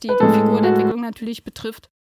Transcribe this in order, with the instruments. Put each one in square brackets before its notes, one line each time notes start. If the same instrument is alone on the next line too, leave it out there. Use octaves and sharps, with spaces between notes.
[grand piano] B4
A2 G#3 A4
F#4